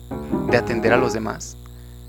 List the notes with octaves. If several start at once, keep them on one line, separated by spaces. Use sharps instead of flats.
D2
C3 D#3 G3
G#2 G#4
F3 G#3
F#2 G4
G#4